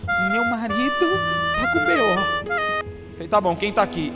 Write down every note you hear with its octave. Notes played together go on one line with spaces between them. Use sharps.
F5
F5
D5
D#5
F5
F5
F5
D#5
D5
F5
D#5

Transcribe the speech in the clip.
meu marido está com B.O. Falei, tá bom, quem está aqui?